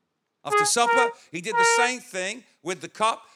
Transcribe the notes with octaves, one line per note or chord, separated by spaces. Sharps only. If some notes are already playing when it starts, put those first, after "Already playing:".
G#4
A#4
A#4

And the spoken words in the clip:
After supper, he did the same thing with the cup.